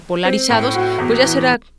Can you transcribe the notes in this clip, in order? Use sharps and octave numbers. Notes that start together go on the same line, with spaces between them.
C4
A2
F#4
E2
E3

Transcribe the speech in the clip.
polarizados, pues ya será